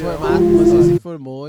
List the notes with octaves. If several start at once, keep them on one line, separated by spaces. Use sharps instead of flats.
G4
G2 F3 G#3 F4
F4
E4
F4
C#3 E3